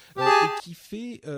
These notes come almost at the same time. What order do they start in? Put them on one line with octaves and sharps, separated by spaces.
G4 A5 G#4 G#5